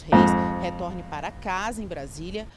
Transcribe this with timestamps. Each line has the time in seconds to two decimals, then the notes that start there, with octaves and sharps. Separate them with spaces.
0.12 F2 G#2